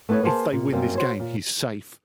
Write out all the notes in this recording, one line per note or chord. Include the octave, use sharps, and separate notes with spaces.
A3 B3 E4 B4 C#5
A#3 G#4 C5 G#5 A5
A#2
F#2 G3 A#3 C4
F#4 C5 C#5
A#2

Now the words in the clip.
if they win this game, he's safe.